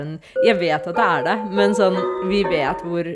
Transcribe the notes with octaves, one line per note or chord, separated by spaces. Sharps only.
C5
A4 B4 D5 A5
B4 A#5
F4 F#4 C#5 D#5 D#6 E6
E4 G4 A4 C#5 D#5